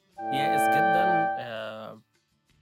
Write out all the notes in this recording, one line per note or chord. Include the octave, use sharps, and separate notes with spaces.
A2 A3 E4 D5 G5